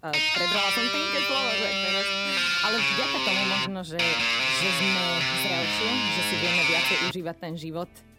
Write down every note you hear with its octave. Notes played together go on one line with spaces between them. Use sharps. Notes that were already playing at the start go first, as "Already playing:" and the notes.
D#4
F4
G3
F3
C#3
C3
A#2
A#2
C3
C#3
C3
C3
G#2
A#2
C#3
C3
C3